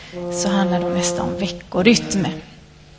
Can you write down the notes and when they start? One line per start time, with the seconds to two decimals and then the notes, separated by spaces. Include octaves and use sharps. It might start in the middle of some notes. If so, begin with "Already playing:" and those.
0.14 F3
1.75 D#3